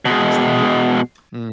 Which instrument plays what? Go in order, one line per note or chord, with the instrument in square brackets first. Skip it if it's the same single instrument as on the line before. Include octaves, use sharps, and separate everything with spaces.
[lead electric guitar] B2 G#3